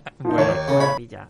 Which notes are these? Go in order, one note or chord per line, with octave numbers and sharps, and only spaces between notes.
F3 D#4
D#2 C#5 G#6
C#3
C#5 B5